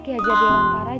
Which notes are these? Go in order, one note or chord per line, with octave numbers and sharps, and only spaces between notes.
D#6
F#6
C6
F#6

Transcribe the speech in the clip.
Ki Hajar Dewantara